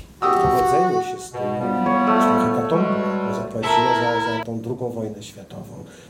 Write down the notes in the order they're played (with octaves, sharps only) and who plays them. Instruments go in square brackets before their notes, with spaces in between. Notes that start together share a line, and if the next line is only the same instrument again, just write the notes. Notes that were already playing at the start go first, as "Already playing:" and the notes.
[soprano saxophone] F#4 [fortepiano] G4 D#6 E6
[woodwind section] B2
F3 G3 B3
[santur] C#5
A3
[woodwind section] B2 G3 G#3 [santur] C#6
[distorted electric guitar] E4 [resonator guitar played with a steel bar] F4 A4 A5 [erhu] A#4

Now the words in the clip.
pogodzenie się z, tym, z tą hekatombą, jaką zapłaciła za, za tą drugą wojnę światową.